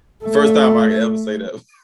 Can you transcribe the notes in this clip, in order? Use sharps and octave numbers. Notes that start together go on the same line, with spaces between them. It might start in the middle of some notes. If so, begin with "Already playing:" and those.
A3